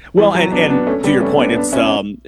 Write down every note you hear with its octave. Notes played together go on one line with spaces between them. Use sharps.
E3 G3
F#3
B3 D4
B3 D4
A3 C#4
G3 B3
A3 C#4
B3 D4
B3 D4
C#4 E4